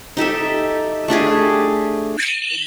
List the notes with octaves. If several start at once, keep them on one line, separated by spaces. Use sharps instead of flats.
D#4 G4 A4 E5
A3 D4 G4 G#4